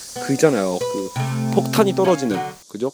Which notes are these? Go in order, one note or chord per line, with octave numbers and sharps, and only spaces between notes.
B3
B4
C3 A3
C#4 F5
D3 F#3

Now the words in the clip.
그 있잖아요. 그 폭탄이 떨어지는 그죠?